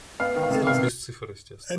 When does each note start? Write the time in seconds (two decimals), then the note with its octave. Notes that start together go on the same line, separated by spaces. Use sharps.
0.20 B3 F5
0.36 D#3
0.43 F5
0.51 C3
0.66 B3 F5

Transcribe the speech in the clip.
Но это... без цифр, естественно.